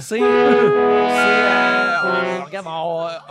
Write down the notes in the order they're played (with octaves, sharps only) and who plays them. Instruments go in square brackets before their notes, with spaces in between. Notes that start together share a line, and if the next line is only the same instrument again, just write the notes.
[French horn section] B3 [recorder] G#4
[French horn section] E3 G#3 B3
[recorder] F6
[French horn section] C3 F3 F#3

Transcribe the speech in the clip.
c'est. C'est. euh, on- regarde, on,